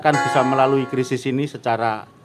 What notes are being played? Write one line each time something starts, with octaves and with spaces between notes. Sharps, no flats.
C#4 F4 B4 G#5 B5 C6